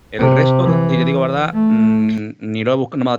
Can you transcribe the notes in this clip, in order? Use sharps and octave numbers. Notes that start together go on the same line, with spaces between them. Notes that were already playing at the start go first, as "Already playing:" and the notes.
C3
E3
A3